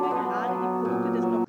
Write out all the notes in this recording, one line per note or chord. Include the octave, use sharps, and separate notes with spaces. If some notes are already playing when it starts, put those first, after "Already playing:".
Already playing: D3 F#3 D4 F4
B2 B3
F#3
A#2
F#3